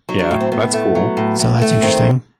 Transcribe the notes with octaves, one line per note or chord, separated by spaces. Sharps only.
F#3 D#4
D4
A2
C4
A2 B3
A3
F#3
A2
A2
A3
D#3 C4